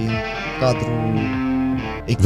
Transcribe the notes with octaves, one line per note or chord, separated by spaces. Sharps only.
A3
A3
G3
D#3
C3
A2